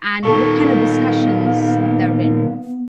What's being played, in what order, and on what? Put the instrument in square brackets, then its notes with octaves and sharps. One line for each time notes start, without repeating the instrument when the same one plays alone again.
[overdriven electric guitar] A#2 D#3 [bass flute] B3 [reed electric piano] A4 C#6 [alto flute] F5